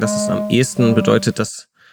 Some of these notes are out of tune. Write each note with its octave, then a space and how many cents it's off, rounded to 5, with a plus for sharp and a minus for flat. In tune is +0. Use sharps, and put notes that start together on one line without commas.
G#3 +10
G3 +0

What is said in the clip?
dass es am ehesten bedeutet, dass